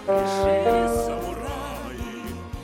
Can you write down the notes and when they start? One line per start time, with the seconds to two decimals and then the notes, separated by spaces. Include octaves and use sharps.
0.08 G3
0.65 A#3